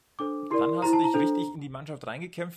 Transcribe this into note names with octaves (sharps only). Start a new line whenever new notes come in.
D4 A4 C5 D6
E4 G4 A#4 D5 C6
E4 G4 C5 A#5
A5
A#5
D4 A4 C5